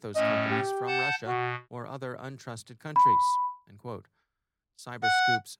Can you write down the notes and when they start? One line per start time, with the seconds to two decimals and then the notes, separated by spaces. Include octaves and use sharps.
0.16 A2 A3 C#4 D#5
0.51 G4
0.87 F#5 A5 G6
1.27 B2 F#4
2.96 B5
5.03 F#5